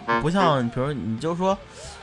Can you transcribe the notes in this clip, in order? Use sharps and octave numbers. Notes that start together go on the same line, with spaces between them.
A#2
C3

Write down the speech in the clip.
不像，比如你就说，